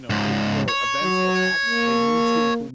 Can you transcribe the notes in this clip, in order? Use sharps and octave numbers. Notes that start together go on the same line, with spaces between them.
C#2 G#2
C#5
F#3
A#3